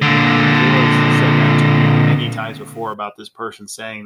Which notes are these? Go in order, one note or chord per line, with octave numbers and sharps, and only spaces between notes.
A#2 D3